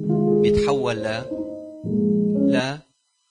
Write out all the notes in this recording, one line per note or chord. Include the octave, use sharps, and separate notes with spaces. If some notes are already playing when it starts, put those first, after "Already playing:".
Already playing: C3 D#3 G#3
F4
G#4
C5
C5
D#4
A#2 F3 G#3
C#4